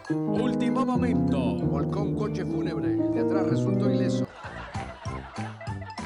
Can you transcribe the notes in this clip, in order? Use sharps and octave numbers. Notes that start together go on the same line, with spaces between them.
D#3
G#3
B3
B3
B3
F2
C#3
B3
F3
D#2
D#2
D3
A3
D4
E3
E3
A2
D#4
A#3
D#4
B2
G3
C4